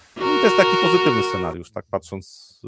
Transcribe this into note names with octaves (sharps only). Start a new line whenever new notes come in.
F#4 A#4